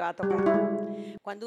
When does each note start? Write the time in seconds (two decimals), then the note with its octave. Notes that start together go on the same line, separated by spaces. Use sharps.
0.23 G3
0.31 F#4
0.38 G3
0.46 E4
0.54 G#3